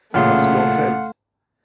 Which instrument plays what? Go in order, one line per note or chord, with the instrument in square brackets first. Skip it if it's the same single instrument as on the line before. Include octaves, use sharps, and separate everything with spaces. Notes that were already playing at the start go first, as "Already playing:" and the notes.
[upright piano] A1 A#2 C#3 [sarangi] A3 [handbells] F5 C6 F6 [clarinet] F#5